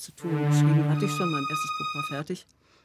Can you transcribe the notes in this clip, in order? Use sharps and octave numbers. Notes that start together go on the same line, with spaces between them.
D3
D#6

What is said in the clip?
zu tun. Geschrieben hatte ich schon, mein erstes Buch war fertig.